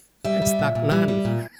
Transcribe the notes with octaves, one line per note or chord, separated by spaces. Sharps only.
G3 E5
G3
A#2
A#2
G3
G3
A#2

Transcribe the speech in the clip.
Stagnan